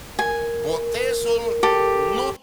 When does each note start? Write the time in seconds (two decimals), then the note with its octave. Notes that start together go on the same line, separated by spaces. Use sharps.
0.19 A#4 G#5
1.63 G4 A4